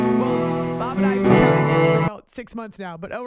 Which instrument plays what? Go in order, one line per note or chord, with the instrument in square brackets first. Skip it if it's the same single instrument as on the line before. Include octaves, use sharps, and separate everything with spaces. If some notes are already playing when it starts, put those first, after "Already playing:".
Already playing: [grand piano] B2 [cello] A3
[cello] E3
G3
[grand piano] B2
[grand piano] D3 [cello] E3
[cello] E3